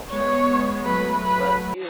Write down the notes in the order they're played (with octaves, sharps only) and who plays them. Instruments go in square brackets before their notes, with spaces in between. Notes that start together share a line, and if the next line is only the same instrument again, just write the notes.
[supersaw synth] G#3 B3 [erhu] C#5
[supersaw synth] F#3 A3 [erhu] B4
[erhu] B4